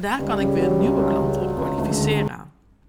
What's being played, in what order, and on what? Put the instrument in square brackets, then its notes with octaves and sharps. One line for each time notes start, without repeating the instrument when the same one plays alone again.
[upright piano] C#2 [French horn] G3
[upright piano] C#3
F#3
C#2
C#2
C#3
F#3
C#2
[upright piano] D2 [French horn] G#3
[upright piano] D3